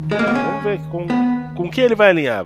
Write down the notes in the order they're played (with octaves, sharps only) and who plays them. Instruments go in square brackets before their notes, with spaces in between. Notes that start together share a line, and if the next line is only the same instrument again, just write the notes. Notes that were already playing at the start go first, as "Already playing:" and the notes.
Already playing: [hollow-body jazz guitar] D#2 D#3
G#3
A#3
B3
C#4
B3